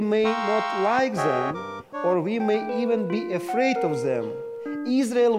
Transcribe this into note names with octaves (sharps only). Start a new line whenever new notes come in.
F5 G5 A#5 C6 C#6 E6
F#4 G#4 C#5 D#5 E5 G5
G2 A#4 D6
D4 C#5
G5
A3
B4
F4
F#5
A#4
D4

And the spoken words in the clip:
may not like them, or we may even be afraid of them. Israel